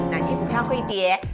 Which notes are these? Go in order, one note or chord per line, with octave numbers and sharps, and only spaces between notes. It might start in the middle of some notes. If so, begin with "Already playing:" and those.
Already playing: E2 C#3 F3
E2
D2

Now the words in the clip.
哪些股票会跌？